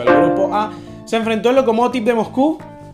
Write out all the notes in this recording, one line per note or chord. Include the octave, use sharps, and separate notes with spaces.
D4 F4 C5 D#5